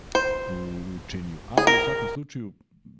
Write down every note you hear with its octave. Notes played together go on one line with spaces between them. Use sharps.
C5
G#4
A#4